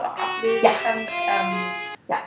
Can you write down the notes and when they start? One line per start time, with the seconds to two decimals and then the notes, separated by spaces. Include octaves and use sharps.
0.17 F#4
0.46 G4
0.78 E5
1.10 F4
1.51 G#4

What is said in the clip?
auch ablösen ja. kann. Ähm, Ja.